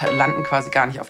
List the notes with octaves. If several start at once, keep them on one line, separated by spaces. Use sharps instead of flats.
C#5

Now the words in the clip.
landen quasi gar nicht auf